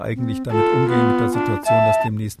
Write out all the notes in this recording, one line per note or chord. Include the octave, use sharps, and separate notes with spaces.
C4
F4 A4
B3
D4
E5 A5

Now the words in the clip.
eigentlich damit umgehen mit der Situation, dass demnächst